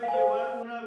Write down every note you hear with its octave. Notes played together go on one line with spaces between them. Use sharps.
F5
G#5
C5